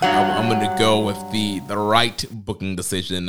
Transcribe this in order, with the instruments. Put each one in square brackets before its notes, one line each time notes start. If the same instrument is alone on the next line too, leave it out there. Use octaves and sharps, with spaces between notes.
[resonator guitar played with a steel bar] G2 F#3 F#5